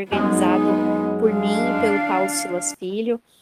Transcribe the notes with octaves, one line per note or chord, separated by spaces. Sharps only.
F#2 G#3 B3 D#4
D4 F5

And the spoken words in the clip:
organizado por mim e pelo Paulo Silas Filho.